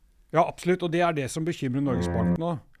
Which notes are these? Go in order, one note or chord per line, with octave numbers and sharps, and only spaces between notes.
F2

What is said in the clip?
Ja, absolutt. Og det er det som bekymrer Norges Bank nå.